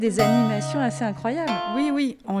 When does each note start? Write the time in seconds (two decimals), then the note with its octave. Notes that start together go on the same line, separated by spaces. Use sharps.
0.19 C#3 D#4 E5 F#5
1.47 A3 F4